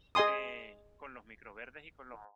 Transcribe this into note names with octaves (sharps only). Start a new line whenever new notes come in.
G#4 D#5 G#5 C6 D#6